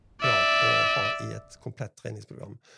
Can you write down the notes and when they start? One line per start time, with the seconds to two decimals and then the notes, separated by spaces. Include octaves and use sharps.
0.21 D5 E5